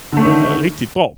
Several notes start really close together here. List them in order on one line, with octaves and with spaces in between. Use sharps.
D3 A3 C#4 D#3